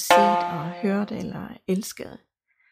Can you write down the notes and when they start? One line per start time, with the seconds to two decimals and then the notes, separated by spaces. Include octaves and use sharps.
0.10 F3